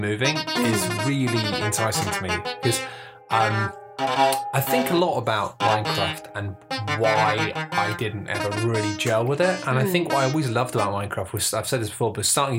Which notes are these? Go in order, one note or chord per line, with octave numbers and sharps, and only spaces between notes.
D#4
D#4
D#4
F4
D#4
F4
D#4
F4
D#4
F4
D#4
D4
B3
G#3
G3
D#3
G#3
G3
G#3
B3
C4
G3
G#3
G3
C3
B2
C3
C3
G2
G#2
D#3
C4
D3
D3
D#3
D3
D#3
D#3
F3
F4
D#4
D#4
F4
D#4
D4
D#4
D4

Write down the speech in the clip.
moving is really enticing to me because um, I think a lot about Minecraft and why I didn't ever really gel with it. And I hmm. think what I always loved about Minecraft was I've said this before, but starting a